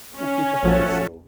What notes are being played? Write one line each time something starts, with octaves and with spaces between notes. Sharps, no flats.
C#4
A#1 F3 F#4 A4 E5